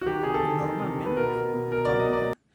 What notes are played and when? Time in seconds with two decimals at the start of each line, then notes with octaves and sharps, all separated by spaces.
0.01 F#4
0.06 D#3 G4
0.23 C3 G#4
0.34 A4
0.43 D#3
0.62 D#3
0.80 C3
0.98 D#3
1.06 B4
1.17 B2 A#4
1.35 B2
1.54 B2
1.72 B2 A#4
1.85 D5
1.90 F#3
1.99 D#5
2.09 B2 D5